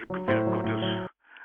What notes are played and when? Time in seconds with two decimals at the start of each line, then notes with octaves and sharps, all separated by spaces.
0.10 F#3
0.28 A2 C5
0.47 F#3
0.64 A2
0.82 F#3